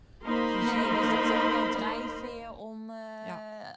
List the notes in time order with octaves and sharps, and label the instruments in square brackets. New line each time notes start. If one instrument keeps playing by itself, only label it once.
[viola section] A#3 D#4 A#4 C5 B5 C6